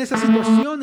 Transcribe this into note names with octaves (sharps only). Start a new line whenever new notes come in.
A3
A3
A3